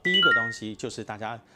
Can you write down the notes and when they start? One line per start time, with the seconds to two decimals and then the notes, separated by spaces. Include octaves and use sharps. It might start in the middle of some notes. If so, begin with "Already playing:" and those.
0.05 B6
0.14 F#7
0.23 F6
0.31 A#6